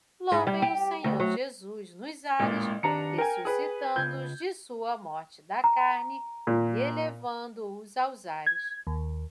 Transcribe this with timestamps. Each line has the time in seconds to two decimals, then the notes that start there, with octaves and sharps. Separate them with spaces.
0.32 G#2
0.47 G3
0.62 G4
1.04 D2
1.20 F#3
2.40 A1 A#2 G#3 E4
2.83 D#3 D4 G4 B4 A#5 C#7
3.18 A#4 G5 G#5
3.45 G#4 B4
3.96 C#3 F4 B4 G6 G#6
5.64 A#5
6.47 A#2
8.46 G#6
8.87 D#2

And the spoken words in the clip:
louvem o Senhor Jesus nos ares, ressuscitando-os de sua morte da carne e elevando-os aos ares.